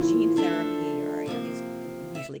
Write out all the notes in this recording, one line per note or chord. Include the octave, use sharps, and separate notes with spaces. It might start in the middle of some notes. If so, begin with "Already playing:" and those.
Already playing: A2 E3 A#3 F4
F3 A3 D4 A4
C3 F3 A#3
E5